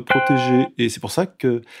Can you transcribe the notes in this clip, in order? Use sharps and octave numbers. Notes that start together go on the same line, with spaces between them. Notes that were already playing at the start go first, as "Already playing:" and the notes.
C5 G5 F#6